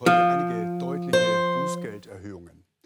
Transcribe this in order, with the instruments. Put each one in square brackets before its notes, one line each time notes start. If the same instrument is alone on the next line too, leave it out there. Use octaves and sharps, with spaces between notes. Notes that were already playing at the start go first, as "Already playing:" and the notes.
[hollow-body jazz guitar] F3
[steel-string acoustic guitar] C5